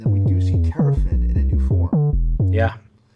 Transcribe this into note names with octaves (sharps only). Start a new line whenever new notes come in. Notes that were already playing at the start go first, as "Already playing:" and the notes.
G2
F#2
E2
C#3
F#1
A#1
C2
C2
F2
D3
E1
F#2